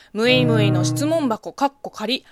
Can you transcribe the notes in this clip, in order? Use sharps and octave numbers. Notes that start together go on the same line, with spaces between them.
B2 D#3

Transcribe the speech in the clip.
ムイムイの質問箱カッコ仮。